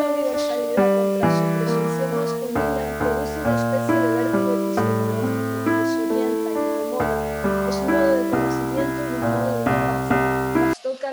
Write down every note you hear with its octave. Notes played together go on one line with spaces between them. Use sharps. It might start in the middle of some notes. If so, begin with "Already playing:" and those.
Already playing: D4
D4
G3
E3
A#3
A#3
D2
D2
A#2
E4
G3
A2
C4
E4
A3
D4
D2
G3
E4
C2
E4
A#2
C2
C2
E4